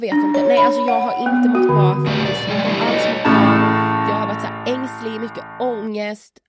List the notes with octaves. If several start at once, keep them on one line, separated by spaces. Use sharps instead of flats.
D4
C#5
B5
F#5
B3
F#4
D3
A#2 C#3 A3 G4 D5
D5
G3 G#3
A3 A#3 D4 E4 G4
F#4 C#5 D#5
A1 A2 C#3 A3 A5